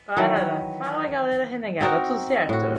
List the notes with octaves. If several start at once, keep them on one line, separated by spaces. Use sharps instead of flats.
D#3 E3 F#3
C4 D#4 F#4 A#4
A2 F#4